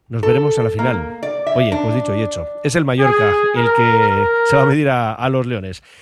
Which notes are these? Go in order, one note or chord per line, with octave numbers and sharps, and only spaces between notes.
A4
A#3
D5
E5
D4
G#4
A#4
A#4